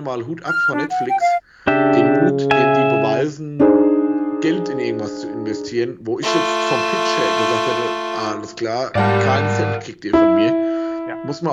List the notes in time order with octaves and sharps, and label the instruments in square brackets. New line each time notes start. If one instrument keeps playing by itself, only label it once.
[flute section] F6
D4
F#5
G5
F5
[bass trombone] C#3 [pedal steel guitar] D4 G4 E5
[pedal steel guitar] E5 G#5
[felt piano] D4 D#4 G#4 C5
[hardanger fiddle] A3 F4
[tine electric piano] G#2 [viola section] G3 [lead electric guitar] A#4 D5 [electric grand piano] F5 F#5 A5
[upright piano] E4